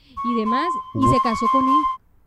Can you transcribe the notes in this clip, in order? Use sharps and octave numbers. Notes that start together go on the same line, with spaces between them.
C#6
C6
C6
C6
C#6
C6
C6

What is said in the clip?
y demás y Hubo- se casó con él